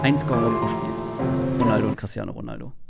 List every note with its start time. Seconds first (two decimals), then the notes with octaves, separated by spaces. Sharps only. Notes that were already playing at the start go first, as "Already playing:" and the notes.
Already playing: G1 F#2 D#3 G#3
0.33 A#1 A2 F3 A3 D6
0.47 C6
0.62 A#5
1.19 G1 F2 C3
1.61 B5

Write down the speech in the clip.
Ein Scorer pro Spiel. Ronaldo und Cristiano Ronaldo.